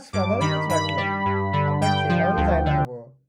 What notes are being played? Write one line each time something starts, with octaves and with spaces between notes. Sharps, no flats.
G2 D6
D#3 B5
G2 B5
G3
G2
D3
G2 G5
F3
D2
D3